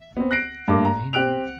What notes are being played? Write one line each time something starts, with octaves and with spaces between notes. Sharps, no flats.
B3 C4
F#6 A#6 C7 D7
G2 A3 A#3 D6
A#5
C4 G4 F#6 D7 F7